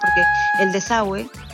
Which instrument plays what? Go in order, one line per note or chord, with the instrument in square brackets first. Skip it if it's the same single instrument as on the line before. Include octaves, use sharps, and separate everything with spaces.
[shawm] G#5